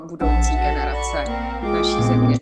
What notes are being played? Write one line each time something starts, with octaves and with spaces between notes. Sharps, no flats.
A#1 E5 F#5 A5
F#4 A4
D5 B5 C#6
A#3 C4 A#4
G#3 F4 G5 D6
A#2 B3 C4